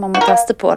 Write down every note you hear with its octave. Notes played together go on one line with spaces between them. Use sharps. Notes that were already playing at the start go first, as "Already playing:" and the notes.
F#4
A#4
A#3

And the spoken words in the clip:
man må teste på,